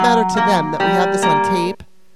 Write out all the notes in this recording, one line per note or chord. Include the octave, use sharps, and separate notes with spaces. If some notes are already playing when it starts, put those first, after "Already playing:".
Already playing: F#3
A#3
G3
A#3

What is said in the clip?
matter to them that we have this on tape.